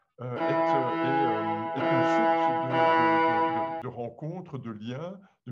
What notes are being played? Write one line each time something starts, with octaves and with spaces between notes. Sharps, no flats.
E3
E3
E3
E3